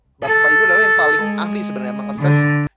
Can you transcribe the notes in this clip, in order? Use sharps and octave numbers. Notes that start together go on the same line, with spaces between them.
A4
G#3
D3